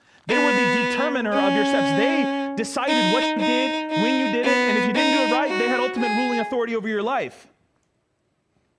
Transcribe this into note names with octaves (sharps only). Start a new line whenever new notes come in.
B3
C#4
D#4
D#4
D#4
B3
D#4
F#4
G#4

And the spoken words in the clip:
They were the determiner of your steps. They decided what you did, when you did it, and if you didn't do it right, they had ultimate ruling authority over your life.